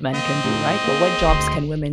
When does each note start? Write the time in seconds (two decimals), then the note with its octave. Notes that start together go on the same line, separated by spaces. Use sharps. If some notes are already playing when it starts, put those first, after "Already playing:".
0.13 A#3 C4 D#5
0.44 F2 A2 D#4
0.84 A#3 G#4
1.29 D2 C6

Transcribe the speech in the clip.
men can do, right? But what jobs can women